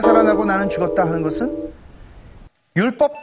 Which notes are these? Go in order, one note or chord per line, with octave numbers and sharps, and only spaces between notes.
D#4 E4 G#4 A#4 B4 D5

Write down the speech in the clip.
살아나고 나는 죽었다 하는 것은 율법